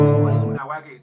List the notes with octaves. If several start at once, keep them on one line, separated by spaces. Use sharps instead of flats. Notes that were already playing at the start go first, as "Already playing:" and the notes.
Already playing: A2 D3